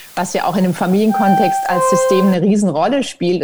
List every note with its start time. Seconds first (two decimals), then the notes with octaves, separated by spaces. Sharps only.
1.10 G5
1.70 C5